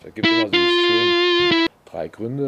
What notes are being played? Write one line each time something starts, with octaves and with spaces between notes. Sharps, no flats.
E4
F4
E4